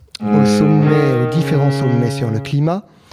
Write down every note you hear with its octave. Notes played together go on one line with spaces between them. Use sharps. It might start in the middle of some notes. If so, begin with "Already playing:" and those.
G#2
D#3
C#3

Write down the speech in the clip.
aux différents sommets sur le climat,